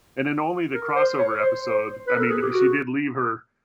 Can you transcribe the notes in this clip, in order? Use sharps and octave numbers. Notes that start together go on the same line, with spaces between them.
A#4
C5
C#5
C5
C5
B4
A#4
A4
G#4
G4
F#4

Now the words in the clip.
and then only the crossover episode. I mean, she did leave her